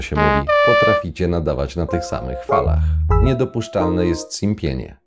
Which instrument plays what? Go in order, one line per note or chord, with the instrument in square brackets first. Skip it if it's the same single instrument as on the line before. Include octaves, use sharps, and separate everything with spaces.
[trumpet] G#3
D5
[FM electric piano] C5 F5
G#4 A4 C#5 F5 C6 C#6
D#2
G#1 E2 G#4 B5 E6
E5
D#4 A#4 C5 D#5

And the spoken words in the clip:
się mówi, potraficie nadawać na tych samych falach. Niedopuszczalne jest simpienie.